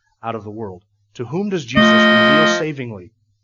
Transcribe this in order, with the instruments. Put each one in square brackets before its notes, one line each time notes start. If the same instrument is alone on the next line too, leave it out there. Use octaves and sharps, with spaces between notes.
[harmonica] F3 D#5 [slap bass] A3